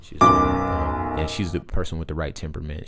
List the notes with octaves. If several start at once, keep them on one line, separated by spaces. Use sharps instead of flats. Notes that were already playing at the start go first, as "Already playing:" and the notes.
B1 F#2 D6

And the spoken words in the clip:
She's a sweetheart. Um, and she's the person with the right temperament.